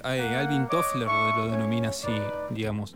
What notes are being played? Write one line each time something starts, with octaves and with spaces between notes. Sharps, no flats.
A#3 F#5
C#5 D#5 D6
D4 E5 C#6
C#4 C#5
D#4 B4 D5